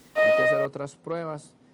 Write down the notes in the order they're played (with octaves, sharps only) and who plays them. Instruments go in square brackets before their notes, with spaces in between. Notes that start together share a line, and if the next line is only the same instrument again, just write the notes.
[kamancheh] D#5